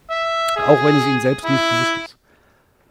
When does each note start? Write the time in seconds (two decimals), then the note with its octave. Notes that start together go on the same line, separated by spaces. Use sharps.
0.10 E5
0.56 G#4
1.45 E4